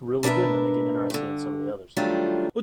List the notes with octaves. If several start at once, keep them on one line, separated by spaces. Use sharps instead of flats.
B2 D4 A#4 B4 E5
G2 D3
D#3 F#3 G3 A3 D4 F4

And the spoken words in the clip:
really good, and then they get interested in some of the others. well,